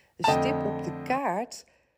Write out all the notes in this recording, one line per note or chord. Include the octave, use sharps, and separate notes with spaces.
A5
F2 D3 A3 D#5 G5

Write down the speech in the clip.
stip op de kaart,